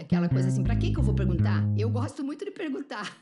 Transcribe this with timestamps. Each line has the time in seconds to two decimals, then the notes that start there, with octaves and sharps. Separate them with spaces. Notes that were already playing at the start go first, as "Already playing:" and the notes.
0.12 F3
0.31 C3
0.65 G#1
0.98 C2
1.39 G#2